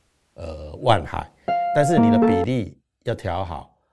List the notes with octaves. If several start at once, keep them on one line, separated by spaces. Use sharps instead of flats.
F5
A#3
A4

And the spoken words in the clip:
呃万海，但是你的比例要调好。